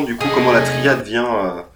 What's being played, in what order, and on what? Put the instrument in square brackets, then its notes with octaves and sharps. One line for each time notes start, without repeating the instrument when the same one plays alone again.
[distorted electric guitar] C3 A4 [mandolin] G#4 [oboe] D#5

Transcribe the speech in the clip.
Du coup, comment la triade vient,